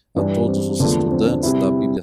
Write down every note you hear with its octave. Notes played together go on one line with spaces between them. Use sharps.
G2 E3 G3 D4
C4
E2 D3 F3 A3
C4
D4
C3 G3 E4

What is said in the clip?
a todos os estudantes da Bíblia